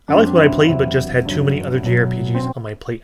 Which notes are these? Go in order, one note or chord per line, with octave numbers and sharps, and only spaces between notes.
F#2 F#3 D4
C4
D4
E4
E2 C3 F#3 E4
G2 D3 F#3
B2 F#3
C4